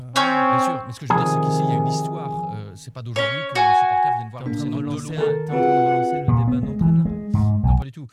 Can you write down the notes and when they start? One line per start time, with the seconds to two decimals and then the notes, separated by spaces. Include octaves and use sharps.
0.16 C4 C#4 C#5 G6
1.10 C3 D#3 F3 G#4
3.16 C#4 C#5
3.55 F#4 G#5
4.46 A#2 A#3 D4
5.18 D#3 A4 A#4
5.52 C4 F4 F#4 G#4 B4 F#5
6.28 A#2
6.48 B3
6.63 G#3
6.81 E3
7.05 G#3
7.34 G#2
7.63 B1